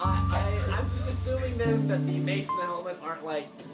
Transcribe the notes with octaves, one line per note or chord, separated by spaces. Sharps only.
C#2 F#2 D6
D3 C4 D4
C6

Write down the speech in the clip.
I, I, I'm just assuming then that the mace and the helmet aren't like